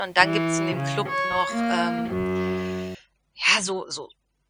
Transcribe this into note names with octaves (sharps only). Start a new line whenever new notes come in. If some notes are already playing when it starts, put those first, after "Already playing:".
E3
C#3
C#5
A#3
F#2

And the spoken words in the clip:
Und dann gibt es in dem Club noch ähm, ja, so, so